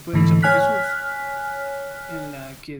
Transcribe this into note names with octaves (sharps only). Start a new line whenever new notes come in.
G#2 D3 E3 A3
C#5 G#5 F6 F#6 B6